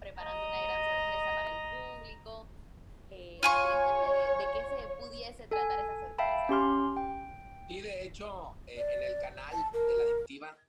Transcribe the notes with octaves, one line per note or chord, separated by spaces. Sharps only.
D#5 A#5
F4 C#5 G#5 C#6
A4 G#5
E5 F5 G5 A5 B5
C#4 G4 C6 F6
G5
D5
A5
A#4